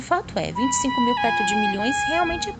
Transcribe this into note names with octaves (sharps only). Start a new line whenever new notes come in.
B5
B5
G#5
G#5